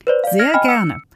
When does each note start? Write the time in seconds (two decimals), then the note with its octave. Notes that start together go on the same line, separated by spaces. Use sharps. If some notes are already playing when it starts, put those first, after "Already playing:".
0.07 B4 C5 D5
0.24 D5 F5
0.39 F6 G#6 A#6
0.54 D#5 G5 G#5 B5 F6
0.69 E6 C#7